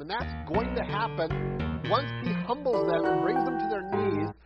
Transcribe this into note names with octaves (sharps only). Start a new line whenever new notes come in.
D#2
B1
D3
F#1
D#2
A#2
F3
E3 G4 A4 D5 B5
F#4 A#5 F#6
G5
G#2 G3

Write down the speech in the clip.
And that's going to happen once He humbles them and brings them to their knees